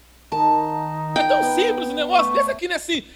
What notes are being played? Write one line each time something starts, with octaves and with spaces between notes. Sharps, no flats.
D#3 D#4 A5
G5
B3
A3 C#6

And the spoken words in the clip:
É tão simples o negócio. Vê se aqui não é assim.